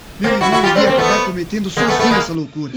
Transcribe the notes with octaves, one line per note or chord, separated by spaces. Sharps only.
A#3 C4
E4 F#4
E4 F#4
F4 G4
C4 D4
A#3 C4
A3 B3
G#3 A#3
A3 B3
A3 B3
G#3 A#3